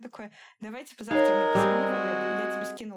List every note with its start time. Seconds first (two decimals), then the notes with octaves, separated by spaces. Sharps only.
1.11 G#3 D#4 A#4 C#5 F5
1.55 G3 C4 G#4
1.92 F#4